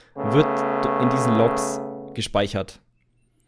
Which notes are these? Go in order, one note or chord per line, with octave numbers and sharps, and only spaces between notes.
C#3 A3 B3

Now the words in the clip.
wird in diesen Logs gespeichert.